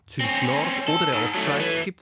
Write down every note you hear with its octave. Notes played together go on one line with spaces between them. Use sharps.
C4 C#4
A4
G#2
F#3 A3
E3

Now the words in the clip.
Zürich Nord oder der Ostschweiz gibt